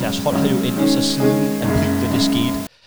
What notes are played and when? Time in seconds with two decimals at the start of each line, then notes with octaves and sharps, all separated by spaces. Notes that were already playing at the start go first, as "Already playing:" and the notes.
Already playing: C#2 C#3 F#3
0.31 C#2 C#3 F#3
0.75 D#3 G#3 C#4 G#4
1.20 D#3 G#3 C#4 G#4
1.64 F#1 F#2 C#3 G#3
2.09 F#1 F#2 C#3 G#3